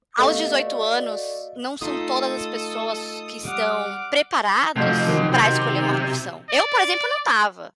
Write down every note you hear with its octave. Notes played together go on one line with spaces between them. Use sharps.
A3 B3 G4 D#5 F5
F#4 D5
A3 D#4 F4 A4 D#6
G3 F#5 D6 F6
C3 F3 A3 F#4 D#5
D#3 F#3 D#4
C3
D5